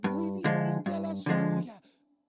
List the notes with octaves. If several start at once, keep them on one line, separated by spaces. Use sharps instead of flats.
G2
D3 F3 G#3
G2
D3 F3 G#3